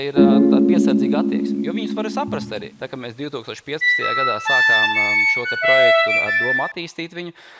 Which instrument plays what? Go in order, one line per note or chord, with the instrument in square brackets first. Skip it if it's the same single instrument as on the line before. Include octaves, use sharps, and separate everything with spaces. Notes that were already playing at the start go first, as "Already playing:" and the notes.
[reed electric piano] G#3 A3 C#4 F4
[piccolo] B6
E6
A5
C#7
F#6
E5
D7
A6